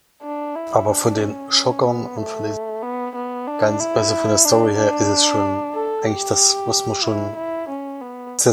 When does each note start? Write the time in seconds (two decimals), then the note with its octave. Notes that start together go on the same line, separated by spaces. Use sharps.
0.23 D4
0.55 E4
0.88 D4
1.20 C#4
1.53 C#4
1.86 B3
2.18 A3
2.83 B3
3.15 B3
3.47 D4
3.80 E4
4.45 D4
4.77 D4
5.74 A4
6.07 G4
7.04 E4
7.37 E4
7.69 C#4
8.01 B3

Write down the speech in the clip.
Aber von den Schockern und von den ganz, also von der Story her ist es schon eigentlich das, was man schon sehr,